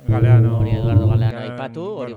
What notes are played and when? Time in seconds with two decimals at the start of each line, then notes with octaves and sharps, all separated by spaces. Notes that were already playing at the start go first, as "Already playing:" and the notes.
0.08 A2
0.22 A#2
0.36 A2
0.60 A2
0.72 A2
0.84 A#2
0.92 G2
0.97 A2
1.10 A#2